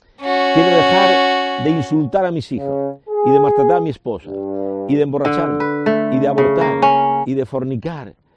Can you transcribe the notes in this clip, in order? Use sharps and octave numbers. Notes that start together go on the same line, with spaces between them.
C#4 F#4
C#3
G#4
G2
D3
B4
A3
C#3
A#3
C#4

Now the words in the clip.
Quiero dejar de insultar a mis hijos y de maltratar a mi esposa y de emborracharme y de abortar y de fornicar